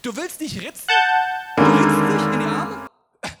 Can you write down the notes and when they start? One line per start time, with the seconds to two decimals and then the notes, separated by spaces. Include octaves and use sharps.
0.88 F#5 A5 G6
1.57 F1 D3 D#3 G#3 A#3 C#4